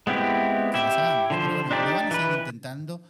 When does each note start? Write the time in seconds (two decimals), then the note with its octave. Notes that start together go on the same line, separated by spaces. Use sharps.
0.07 G#3 B3 C4 E4 G4
0.74 E4 G4 E5
1.30 D3 F3 C5
1.71 D4 D#4 G4 D5
2.11 E3 B4